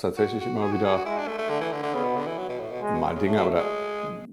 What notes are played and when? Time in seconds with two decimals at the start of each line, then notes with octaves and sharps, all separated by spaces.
0.17 F#4
0.40 F#4
0.62 G#4
0.72 F#4
0.84 G#4
0.95 F#4
1.05 G#3 E4
1.17 D4
1.28 A3
1.38 A3
1.49 D3 A3
1.61 E3
1.72 D3
1.83 D3
1.94 C#3 B3
2.04 B2
2.16 D3
2.27 E3
2.38 F#3
2.49 B2
2.59 A2
2.71 B2
2.82 G#3
2.93 B2
3.03 C#3
3.15 C#3
3.26 A2 A3
3.37 F#3
3.58 G#3